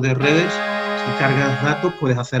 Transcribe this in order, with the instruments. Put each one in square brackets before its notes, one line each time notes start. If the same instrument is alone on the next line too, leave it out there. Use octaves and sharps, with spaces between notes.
[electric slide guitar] G#3 [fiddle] G#4 [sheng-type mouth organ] C#5 F5 G5 [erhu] D#5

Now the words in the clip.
de redes, si cargas datos, puedes hacer